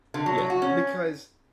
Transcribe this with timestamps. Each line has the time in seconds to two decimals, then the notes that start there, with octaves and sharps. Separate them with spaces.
0.14 D3
0.26 F#3
0.38 F#3
0.50 F#4
0.62 C#4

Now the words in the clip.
yeah. because